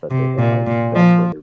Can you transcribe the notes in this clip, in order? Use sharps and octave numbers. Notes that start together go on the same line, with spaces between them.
C3
A#2
A#2
F3